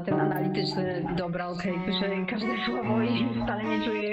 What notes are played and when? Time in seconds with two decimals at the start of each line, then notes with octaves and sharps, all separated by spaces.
0.11 D3 D#4 F#4 G4 G5
1.67 F#3
2.41 F#4
2.83 A#2
3.62 D#4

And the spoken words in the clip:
ten analityczny, dobra, okej, okay, słyszę każde słowo i wcale nie czuję